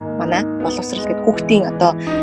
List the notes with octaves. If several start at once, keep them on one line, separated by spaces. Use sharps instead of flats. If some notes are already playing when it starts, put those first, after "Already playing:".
Already playing: G#2 D#3 A#3
D#4
B3
G#3
E3
E3
D#4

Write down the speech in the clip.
манай боловсрал гэдэг хүүхдийн одоо